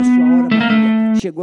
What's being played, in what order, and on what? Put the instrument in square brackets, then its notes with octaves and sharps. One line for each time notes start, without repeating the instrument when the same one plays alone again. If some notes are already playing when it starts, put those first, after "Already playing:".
Already playing: [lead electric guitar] B3
A3
A#3
A3